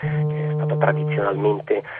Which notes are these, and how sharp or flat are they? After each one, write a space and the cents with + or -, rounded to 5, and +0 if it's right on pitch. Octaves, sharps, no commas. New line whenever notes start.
D3 +45